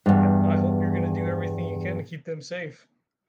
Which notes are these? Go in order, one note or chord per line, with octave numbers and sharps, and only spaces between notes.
E2 G2